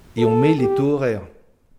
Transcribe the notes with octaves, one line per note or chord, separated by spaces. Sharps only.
A4
G4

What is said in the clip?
Et on met les taux horaires.